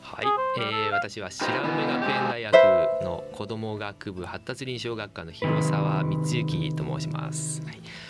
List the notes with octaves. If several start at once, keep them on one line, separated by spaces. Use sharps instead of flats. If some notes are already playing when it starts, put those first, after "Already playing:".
G#4
C5
G3
A4
F5
D#4 F4 G4 B4 C5 D#5
B2 E3 B3
G#3 C4 G4
B4 C5 E5
C3 D#3 B4